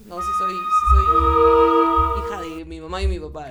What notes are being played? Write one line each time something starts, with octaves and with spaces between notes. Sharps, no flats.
D#6
E4 A#4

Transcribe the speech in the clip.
No, sí soy, sí soy hija de mi mamá y mi papá.